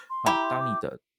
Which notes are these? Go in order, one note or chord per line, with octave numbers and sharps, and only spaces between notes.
C6
E4 G4 A#5
C6
D6